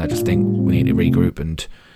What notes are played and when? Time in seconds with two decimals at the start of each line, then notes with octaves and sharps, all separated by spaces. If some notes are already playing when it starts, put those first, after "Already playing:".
0.04 D4
0.11 A2 F4
0.27 G3
0.43 A2
0.58 C4
0.74 C3
0.90 A3
1.06 C3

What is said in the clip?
I just think we need to regroup, and